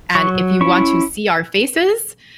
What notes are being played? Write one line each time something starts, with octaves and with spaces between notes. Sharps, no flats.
F#3 C#6
C#4 E4 C#6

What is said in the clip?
And if you want to see our faces